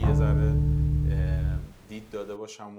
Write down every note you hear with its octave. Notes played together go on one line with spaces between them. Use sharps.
D1 C2 D3